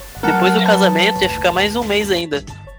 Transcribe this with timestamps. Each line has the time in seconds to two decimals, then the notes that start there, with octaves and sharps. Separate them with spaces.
0.23 F#3 A#4 F#5 A5
0.64 B4 A5
1.24 D2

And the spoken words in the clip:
Depois do casamento ia ficar mais um mês ainda.